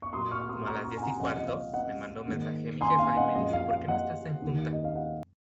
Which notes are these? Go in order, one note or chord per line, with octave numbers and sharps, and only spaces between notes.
C#6
A#2 F#3 A#3 C6 D#6
C#6 F6
F6
C6 D#6
D#6
A#5 C#6
A#5 C#6
G#5
F#5 A#5
C#2 C3 F3 D#5 F#5
D#5
F5
D#5 F#5
G#2 D#3 A#3
G#5 C6
F5 G#5
D#5 F#5
F#2 F3 G#3 D#5
F5
F5
D#5 F#5
D#2 D#3 A#3
D#5
F5
D#5 F#5